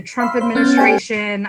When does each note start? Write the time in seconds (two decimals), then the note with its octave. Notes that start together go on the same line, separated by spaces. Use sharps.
0.20 F5 B5 C6 E6
0.41 C5
0.55 B3 C#4 F6 G6 A6
0.77 G4 A4 C5 D5 G5 G#5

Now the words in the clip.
trump administration